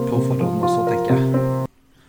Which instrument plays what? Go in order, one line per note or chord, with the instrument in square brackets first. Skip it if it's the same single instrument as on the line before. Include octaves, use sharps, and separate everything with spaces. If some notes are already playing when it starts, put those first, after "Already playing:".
Already playing: [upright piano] C3 A#3 C5
C3
F3
F4
A#4
C3
C4